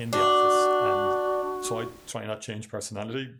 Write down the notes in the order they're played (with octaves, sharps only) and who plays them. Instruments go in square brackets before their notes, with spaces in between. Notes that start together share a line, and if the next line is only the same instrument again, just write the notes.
[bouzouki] D4 [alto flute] F#4